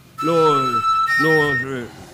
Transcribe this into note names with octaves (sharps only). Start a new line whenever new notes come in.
E6
A#6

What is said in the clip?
los, los eh,